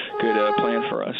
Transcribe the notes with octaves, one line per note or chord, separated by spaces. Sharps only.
G#4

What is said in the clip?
good uh, plan for us.